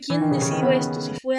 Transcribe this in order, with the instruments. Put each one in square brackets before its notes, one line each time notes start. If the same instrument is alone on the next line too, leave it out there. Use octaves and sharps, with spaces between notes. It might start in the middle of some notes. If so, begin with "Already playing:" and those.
[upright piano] E3
D#3
C#3
C#3
D#3
B3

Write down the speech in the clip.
quién decidió esto, si fue